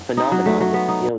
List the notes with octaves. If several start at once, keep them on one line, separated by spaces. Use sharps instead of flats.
D#4
F#3
A3
F#3
B3
D#4